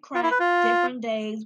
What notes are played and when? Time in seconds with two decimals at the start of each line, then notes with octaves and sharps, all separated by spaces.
0.15 F4
0.23 E4
0.31 B4
0.40 F4